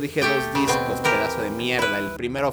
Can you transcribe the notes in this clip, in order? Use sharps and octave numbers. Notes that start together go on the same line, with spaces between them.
A3 G4 G5
C#3
B2 C4
E3 G4 A#4
E4 B4